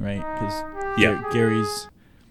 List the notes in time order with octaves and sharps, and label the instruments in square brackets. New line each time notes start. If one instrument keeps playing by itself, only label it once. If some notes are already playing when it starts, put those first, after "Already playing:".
[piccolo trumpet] D#4
G4
G#4